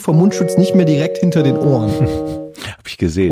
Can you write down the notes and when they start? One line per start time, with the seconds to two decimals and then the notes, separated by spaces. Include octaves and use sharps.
0.11 F#3
0.31 A#4 C#5
1.38 D#3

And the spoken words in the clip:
vom Mundschutz nicht mehr direkt hinter den Ohren. Hab ich gesehen.